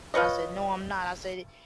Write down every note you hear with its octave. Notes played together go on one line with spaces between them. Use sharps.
F4 B4 C#5 D#5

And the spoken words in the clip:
I said, no, I'm not. I said,